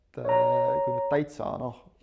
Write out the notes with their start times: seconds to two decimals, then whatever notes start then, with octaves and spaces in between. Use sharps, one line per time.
0.25 C#5 A#5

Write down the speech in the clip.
kui nüüd täitsa noh,